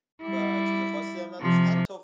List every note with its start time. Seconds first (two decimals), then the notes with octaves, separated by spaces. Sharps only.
0.23 G3 E4
1.41 C3 F3